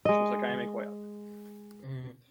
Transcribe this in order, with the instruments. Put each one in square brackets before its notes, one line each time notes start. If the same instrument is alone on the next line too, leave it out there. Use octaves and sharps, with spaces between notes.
[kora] G#3 D#5